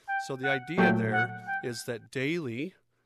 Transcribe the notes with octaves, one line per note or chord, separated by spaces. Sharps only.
G5
F#5
A#2 F#3 A3 G5
F#5
G5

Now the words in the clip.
So the idea there is that daily,